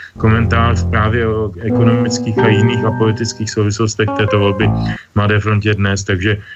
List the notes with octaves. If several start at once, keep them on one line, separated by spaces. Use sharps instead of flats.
F1
A#2 B3
B2 G3 G4 A5 A#5 G6
C#4
C5
A1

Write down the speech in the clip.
komentář právě o ekonomických a jiných apolitických souvislostech této volby Mladé frontě dnes, takže